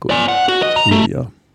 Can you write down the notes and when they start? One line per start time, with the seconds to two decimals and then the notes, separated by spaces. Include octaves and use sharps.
0.10 D5 G#5
0.28 F#5
0.49 F#4
0.62 D#5
0.76 A#5
0.92 A3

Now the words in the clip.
kuin hiljaa.